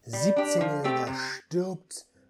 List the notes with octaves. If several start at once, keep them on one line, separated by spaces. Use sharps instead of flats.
G3
D4 G4
F3
A3 C4 G4
C3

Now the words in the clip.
Ja. 17-Jähriger stirbt